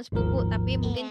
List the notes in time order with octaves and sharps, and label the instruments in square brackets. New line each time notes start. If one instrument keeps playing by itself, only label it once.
[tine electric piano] G#1 D#2 G#2 F3 A#4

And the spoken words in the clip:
sepupu, tapi mungkin